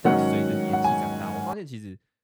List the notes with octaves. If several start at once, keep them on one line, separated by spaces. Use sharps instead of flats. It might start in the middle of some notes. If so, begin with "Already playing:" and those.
G#2 D#3 F#3 C#4 F#5
F#5
G#5